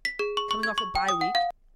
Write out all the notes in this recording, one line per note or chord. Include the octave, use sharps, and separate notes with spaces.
B6
G#4
C#6
C#6
G#6
C#6
G5
D#6
F#5
F5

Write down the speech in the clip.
Coming off a bye week,